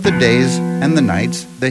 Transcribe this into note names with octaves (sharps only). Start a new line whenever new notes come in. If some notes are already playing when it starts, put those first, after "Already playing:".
F3 B3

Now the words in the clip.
the days and the nights, the